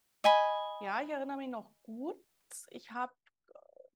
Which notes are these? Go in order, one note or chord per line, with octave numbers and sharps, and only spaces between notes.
D#5 G#5 B5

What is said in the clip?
Ja, ich erinnere mich noch gut. Ich habe